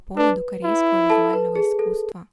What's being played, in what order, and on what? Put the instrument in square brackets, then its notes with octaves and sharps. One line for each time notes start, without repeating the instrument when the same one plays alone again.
[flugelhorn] D4 [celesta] B4
[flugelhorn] E4
[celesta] A4 A5
B4
G#4
A4